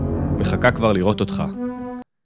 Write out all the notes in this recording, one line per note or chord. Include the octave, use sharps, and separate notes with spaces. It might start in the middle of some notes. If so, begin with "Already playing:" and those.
Already playing: F#1 E2 C#3
D3
F#3
E3
G3
G3
B3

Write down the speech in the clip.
מחכה כבר לראות אותך.